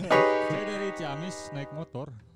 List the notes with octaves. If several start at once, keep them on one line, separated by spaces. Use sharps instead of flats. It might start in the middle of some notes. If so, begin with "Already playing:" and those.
D#4 G4 G#4 B4 C#5